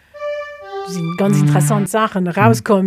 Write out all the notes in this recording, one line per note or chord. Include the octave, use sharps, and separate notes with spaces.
D5
G4
D6
D3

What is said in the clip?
sind ganz interessant Sachen rauskommen mhm.